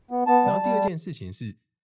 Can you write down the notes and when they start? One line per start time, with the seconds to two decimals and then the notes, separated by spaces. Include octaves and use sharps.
0.11 B3
0.27 B3 A5
0.45 G3
0.62 G3